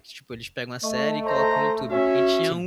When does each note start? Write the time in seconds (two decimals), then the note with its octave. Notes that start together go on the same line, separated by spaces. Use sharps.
0.83 A3 D#5 E5 C#6
1.26 C5 A#5
1.90 C#4 F#4 E5